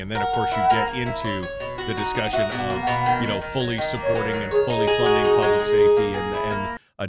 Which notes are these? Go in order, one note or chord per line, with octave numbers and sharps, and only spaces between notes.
A#4 F#5
A#4
E4
A#3
A#3
E4
C#5
C#5
B2
F#4
D#4
D#4
F#5
F#4 E5
B2
F#5
A#3
F#5
B2
D#3
D#3
D#3
F#3
D#3 D#5
A#3
C#5
F#3 B4
A#4
D#3
G#4 C#5
D#4
G#4
G#4
F#4
G#3
D#4
G#3
G#4
D#4
A#3
G#4
E4
A#3